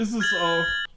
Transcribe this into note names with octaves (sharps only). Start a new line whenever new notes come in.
F6 G#6 A6 F#7